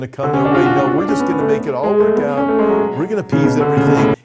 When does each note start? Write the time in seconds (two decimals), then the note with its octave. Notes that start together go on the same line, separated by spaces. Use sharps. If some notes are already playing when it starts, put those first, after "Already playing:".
0.23 D3
0.33 C#4
0.45 D4
0.51 F#4
0.55 F4
0.66 F#4
0.76 F#4
0.88 F4
0.98 D4
1.08 C#4
1.19 B3
1.31 B3
1.41 A3
1.83 G#3
2.00 A3
2.16 B3
2.37 C#4
2.48 A3
2.59 G#3
2.69 F#3
3.32 C#3
3.44 B2
3.60 D3
3.77 C#3
3.86 B2
3.97 A2